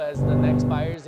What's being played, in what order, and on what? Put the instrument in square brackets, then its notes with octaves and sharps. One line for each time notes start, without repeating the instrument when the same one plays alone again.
[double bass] G1 B2